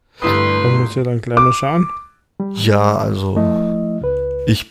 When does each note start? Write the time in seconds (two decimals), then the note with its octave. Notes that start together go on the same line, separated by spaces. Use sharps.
0.22 G1 G2 G3 A3 E4 B4 C6 D#6
1.37 D6
2.40 G3
3.36 F3 A3 E4 D#5
4.01 C#2 B4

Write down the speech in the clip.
Da muss ja dann gleich mal schauen. Ja, also ich